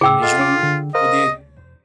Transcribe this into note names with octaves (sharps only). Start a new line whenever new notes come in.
A2 C#3 G#4 G5 E6
F4 A4 D#5 F#5
C#4 D6
D3
A#4 C5 D#5 F5